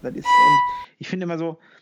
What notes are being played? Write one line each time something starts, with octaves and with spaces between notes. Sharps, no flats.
B5